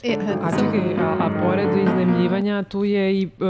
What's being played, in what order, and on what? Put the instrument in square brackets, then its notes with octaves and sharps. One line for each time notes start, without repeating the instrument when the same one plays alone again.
[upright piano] G#2 [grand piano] D3
[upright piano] G#1
[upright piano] G#1 [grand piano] G#2
[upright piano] F#3
[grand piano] F#2 [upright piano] F#3
[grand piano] G#2 [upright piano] F#3
[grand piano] D#3
[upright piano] G#2 [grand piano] D3
[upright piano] G#2 [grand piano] D3
[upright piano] B1 [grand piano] B2
[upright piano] A#3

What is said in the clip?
E, a, a samo... čekaj, a, a pored iznajmljivanja tu je i